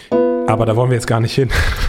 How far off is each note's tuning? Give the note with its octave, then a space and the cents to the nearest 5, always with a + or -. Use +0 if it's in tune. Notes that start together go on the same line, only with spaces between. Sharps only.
B3 +0 F4 -35